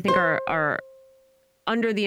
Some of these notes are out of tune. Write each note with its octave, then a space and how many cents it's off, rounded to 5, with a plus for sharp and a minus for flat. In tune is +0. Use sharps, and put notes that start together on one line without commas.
C5 +25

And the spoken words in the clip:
think are are under the